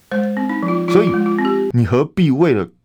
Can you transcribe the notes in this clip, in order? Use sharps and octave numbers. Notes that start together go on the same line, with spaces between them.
G#3 C5
C4
D#4
F3
F4
F3 F4
F4
G#3
F4
C4
G4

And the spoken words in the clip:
所以你何必为了